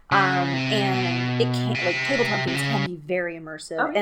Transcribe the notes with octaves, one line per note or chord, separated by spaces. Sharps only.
C#3
C3
B2
C3
B2
C3
C3
C#3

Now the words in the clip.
Um, and it can't like tabletop games can be very immersive, Oh, yeah.